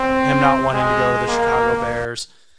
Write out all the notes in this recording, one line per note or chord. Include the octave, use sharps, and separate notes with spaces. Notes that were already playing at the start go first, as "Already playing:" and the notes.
Already playing: C4
G#3
A#3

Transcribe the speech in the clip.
him not wanting to go to the Chicago Bears,